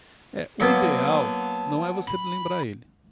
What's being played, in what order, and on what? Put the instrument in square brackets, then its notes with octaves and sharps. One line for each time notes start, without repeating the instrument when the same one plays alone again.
[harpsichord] F#3 A#3 B3 [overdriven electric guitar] F#5 A5
[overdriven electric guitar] B5